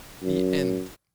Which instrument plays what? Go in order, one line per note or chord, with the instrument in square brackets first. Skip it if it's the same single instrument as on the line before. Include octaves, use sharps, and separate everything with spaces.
[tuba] F#2